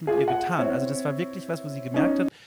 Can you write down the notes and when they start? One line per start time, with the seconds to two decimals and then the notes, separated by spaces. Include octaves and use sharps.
0.07 F4 G#4
0.28 F#5
0.58 C4 E4 C#5
1.94 C#4 D#4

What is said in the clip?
mit ihr getan. Also das war wirklich was, wo sie gemerkt hat,